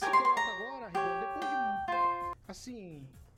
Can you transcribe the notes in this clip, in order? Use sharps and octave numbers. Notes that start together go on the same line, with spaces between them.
G4 A#4 C#5 G#5
C6
C6
A#5
G4 C#5
G5
F4 C5